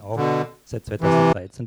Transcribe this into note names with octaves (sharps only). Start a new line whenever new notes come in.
B2 D3
C3 E3